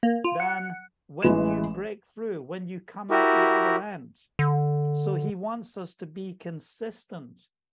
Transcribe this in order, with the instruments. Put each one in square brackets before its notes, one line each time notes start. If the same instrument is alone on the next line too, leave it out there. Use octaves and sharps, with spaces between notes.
[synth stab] A#3
F4
F#5
[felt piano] A1 E3 G#3 B4 E7
[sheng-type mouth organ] E4 F#4 G4 A#4
[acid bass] D3